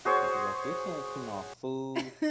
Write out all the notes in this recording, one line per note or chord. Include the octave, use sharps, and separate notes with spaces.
F#4 G#4 C5 C#5